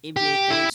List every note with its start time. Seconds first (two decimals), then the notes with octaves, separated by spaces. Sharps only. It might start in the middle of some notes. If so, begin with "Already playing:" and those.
0.17 G4
0.50 E4